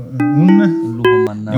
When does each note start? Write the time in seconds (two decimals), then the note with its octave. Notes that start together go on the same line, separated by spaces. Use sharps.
0.20 D4
0.49 E4
1.05 F#4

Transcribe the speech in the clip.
un, Un lupo è mannaro.